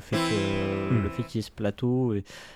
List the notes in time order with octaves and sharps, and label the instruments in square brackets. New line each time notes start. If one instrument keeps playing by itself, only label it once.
[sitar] E3 C4 E4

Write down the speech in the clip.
fait que hmm. le fait qu'il y ait ce plateau et,